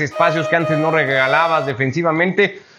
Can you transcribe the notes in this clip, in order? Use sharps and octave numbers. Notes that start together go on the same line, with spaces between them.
D#5
D#5
E5